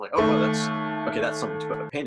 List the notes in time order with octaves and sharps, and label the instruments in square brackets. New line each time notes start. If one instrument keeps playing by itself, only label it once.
[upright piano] D#2 A3 C#6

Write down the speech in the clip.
like, oh, well, that's okay. That's something to put a pin